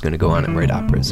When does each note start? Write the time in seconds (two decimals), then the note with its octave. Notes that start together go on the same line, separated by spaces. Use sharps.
0.22 G#1
0.35 C#3
0.47 E3
0.62 C2
0.74 A3
0.88 C2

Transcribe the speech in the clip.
going to go on and write operas.